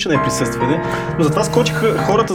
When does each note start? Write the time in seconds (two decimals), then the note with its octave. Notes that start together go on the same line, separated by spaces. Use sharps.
0.15 C2 C6
0.38 A#2
0.60 F3 A#5
0.84 C2
1.07 D#2
1.30 D#3
1.53 D#2
1.76 D#3
1.98 C2 G5